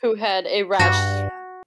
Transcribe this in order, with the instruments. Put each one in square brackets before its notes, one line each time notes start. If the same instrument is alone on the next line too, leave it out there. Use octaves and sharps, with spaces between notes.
[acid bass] G2 [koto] F#4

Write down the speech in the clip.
Who had a rash yeah.